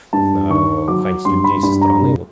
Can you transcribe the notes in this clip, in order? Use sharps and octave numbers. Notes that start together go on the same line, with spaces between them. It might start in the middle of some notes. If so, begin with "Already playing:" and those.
G2 A5
D#3 C#6
F#3 D6
G2 C6
B5
G2 B5
A#5
C3